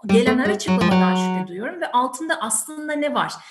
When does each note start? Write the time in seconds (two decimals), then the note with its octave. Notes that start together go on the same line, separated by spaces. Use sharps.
0.09 G3
0.27 A3
0.45 G#3
0.68 F#3
0.81 F3
0.91 F#3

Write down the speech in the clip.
Gelen her açıklamadan şüphe duyuyorum ve altında aslında ne var?